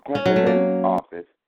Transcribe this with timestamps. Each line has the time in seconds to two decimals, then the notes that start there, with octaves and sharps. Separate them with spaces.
0.15 C#4
0.26 F#3
0.36 A3
0.47 A#3